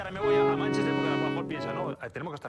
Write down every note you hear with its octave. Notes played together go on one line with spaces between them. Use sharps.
C#2 C#3 F#3 E4 G#4
D#4 F#4
D#2 C#3 F#3 C#4 E4